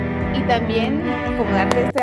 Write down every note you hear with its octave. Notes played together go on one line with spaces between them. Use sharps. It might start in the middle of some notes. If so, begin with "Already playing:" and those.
Already playing: E2 B2 G3 B3
A3 C#4
B3 D4
E2 B2 E3 G3